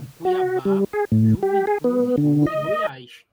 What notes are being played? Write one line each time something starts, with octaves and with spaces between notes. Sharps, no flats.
F#4
G3
G#4
A2
G4
G#4
B3
D3
D#5